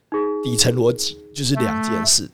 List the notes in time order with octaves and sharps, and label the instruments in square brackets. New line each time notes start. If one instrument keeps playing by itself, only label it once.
[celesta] D#4 G#4
[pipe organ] A3